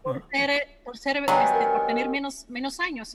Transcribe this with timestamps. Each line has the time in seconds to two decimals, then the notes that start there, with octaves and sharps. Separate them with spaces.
1.28 D#3 F#3 G3 B3 D4 G#5
1.53 A#4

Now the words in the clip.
Por ser, por ser, este, por tener menos, menos años.